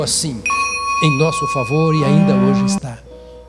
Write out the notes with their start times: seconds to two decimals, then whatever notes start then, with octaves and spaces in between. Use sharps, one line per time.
0.46 C#6 D#7
1.98 G3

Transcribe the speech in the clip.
assim, em nosso favor, e ainda hoje está.